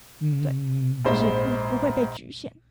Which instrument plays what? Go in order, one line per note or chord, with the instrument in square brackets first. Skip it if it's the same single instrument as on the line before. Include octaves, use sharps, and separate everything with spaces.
[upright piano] A#1 G#2 C5 B5